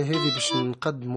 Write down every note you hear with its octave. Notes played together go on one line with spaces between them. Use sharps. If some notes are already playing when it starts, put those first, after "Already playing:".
F4 E5
D5
E4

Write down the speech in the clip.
هذه باش نقدم